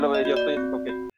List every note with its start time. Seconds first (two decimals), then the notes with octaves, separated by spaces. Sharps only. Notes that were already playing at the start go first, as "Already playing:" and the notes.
Already playing: A#3
0.15 D#5
0.25 F#4
0.37 D5
0.57 C4
0.89 F#4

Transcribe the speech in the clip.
lo veo, yo estoy así como que,